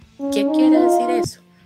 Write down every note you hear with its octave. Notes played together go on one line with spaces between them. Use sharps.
C#4
D#4
F4